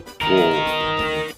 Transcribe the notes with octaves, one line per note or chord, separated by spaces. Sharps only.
D#4 A#4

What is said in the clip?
O,